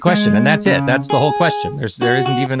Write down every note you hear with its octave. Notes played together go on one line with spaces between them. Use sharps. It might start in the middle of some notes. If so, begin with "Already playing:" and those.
G#3
C#3
G#4
F#4
F#4